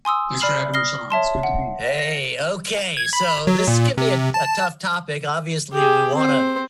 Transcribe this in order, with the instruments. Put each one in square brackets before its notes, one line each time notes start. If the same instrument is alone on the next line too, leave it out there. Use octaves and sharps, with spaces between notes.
[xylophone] G#5 C6 D#6 E6
D5 B5 F6 C7 F#7
D#6 F6 A#6 C7 G7
C#5 E5 A5 C6
F#5
A#6
[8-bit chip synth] G#6
B5
F#3
A#2
C3
A5
[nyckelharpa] G4 G#4
C4 C5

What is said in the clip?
Thanks for having us on. It's good to be here. Hey, okay. So this can be a, a tough topic. Obviously, we want to